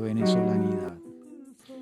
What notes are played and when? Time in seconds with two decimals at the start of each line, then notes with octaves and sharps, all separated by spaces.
0.19 F#3 G3 D#4 F#4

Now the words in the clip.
venezolanidad